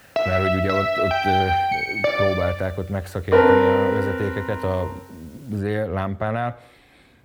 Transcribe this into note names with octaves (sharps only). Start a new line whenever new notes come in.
E5
E5
G5
C#7
D5
C4 A#4 B4 A5